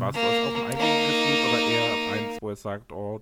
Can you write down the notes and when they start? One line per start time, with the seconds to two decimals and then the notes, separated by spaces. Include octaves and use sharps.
0.14 A#3
0.76 A#3 D#4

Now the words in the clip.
War es für euch auch ein eingängiges Lied oder eher eins, wo ihr sagt, oh,